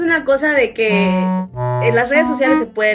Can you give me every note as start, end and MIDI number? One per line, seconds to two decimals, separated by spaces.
0.90 1.41 54
1.51 1.96 47
2.14 2.36 59
2.45 2.59 63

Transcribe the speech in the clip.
una cosa de que en las redes sociales se puede